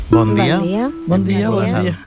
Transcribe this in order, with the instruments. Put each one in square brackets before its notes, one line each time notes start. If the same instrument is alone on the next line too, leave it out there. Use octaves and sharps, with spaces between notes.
[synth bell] E4